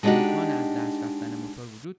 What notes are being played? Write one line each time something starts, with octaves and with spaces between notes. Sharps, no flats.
G#3 B3 D4 D#4 F#4 G4